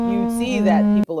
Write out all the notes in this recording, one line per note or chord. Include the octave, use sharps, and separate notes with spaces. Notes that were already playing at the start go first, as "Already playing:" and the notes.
Already playing: A#3
G#3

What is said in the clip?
You see that people